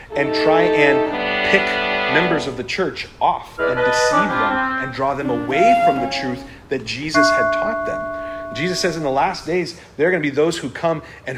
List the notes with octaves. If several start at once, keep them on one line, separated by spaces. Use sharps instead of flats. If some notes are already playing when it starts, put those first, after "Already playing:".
A3 D#4 G4 A4
A2 G3 B3 D4
G#3 E4 B4 D5 E5 F6
B4 D#5 A5
C#4 D4 D5
C4 D4 E4 F4 G4
C4
D4
F5
C#4
D4 E5 C#6 F#6 C7